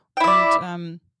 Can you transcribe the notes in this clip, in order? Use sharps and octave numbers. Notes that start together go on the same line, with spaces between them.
E4 D5 E5 G5